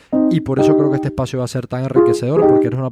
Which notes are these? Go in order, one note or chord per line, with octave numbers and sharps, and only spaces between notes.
C4 D#4
D#4 G4
F4 G#4
G#4
D#4 G4